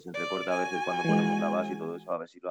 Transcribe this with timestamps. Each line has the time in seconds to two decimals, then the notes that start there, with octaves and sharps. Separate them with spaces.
0.13 D5
0.48 F#4 G#5
1.05 E3 G#3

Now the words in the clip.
se entrecorta a veces cuando ponemos la base y todo eso, a ver si lo